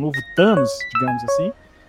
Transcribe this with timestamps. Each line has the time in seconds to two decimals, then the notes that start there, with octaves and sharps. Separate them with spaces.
0.14 A#6
0.38 F#6
0.57 C#5
0.80 B6
0.95 E6
1.08 G#5
1.28 C#5